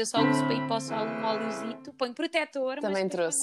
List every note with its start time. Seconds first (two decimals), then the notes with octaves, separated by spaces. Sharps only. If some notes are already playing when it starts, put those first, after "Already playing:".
0.16 A2 D3 C4 B5
0.87 C#3 E3 A3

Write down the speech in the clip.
Eu só uso para ir para o sol um óleozito. Ponho protetor, Também mas trouxe.